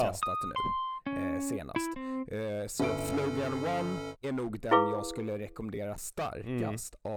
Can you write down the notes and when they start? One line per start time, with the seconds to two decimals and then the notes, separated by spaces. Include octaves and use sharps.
0.23 D#6
0.56 C6
1.06 C#4
1.76 E4
1.96 C4
2.80 G1 C#4 A4 E5 D7
4.71 E4 G#4 B4 F5 D6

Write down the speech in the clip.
testat nu eh, senast. Eh, så Flogan One är nog den jag skulle rekommendera starkast mm.